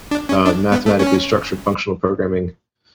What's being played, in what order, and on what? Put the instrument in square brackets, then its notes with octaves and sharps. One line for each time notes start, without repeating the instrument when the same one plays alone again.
[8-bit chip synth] D4
C#4
D4
B3
A3
C#4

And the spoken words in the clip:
uh, mathematically structured functional programming.